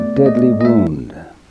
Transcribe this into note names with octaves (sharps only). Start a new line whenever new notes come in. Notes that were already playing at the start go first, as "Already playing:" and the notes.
Already playing: A3 B3 D5
A3 D#5
D#5
A3 E5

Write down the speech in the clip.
deadly wound